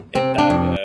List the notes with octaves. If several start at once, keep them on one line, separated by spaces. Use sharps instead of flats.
C3 C4
D4
F2